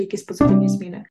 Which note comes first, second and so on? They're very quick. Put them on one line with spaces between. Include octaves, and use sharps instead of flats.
D4 C3 G3